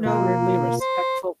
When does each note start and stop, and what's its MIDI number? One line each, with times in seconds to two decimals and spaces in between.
0.05 0.79 47
0.05 0.74 58
0.05 0.79 65
0.05 0.79 70
0.80 1.18 72